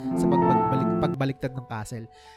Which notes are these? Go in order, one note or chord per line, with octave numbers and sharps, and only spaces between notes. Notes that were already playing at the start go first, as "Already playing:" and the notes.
Already playing: C3
F3 A3
A#5
A2 A4 A5
F3 A3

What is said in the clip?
sa pagbalik pagbaliktad ng castle.